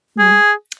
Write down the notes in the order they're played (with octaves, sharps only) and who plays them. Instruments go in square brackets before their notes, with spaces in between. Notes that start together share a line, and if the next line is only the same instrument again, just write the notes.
[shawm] G#4